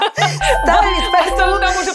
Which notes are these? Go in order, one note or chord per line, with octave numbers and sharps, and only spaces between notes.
D3
F1 G5 A5 F#6 G6
F4 C6
F1 F4 C5 C#6
F#1 F#6 G6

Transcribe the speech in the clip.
ставить. Поэтому там уже